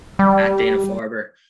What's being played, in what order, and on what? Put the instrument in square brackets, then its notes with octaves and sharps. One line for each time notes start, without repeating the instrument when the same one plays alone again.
[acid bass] G3